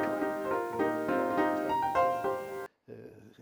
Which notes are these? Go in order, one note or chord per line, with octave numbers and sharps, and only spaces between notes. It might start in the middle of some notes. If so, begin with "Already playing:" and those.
Already playing: C4 D#4 F4 G4
D#4 G4
C5
F4 A#4
A#4
D#4 G4
C4 F4
F4
D#4 G4
A#5
G5
C5 F5
G4 C5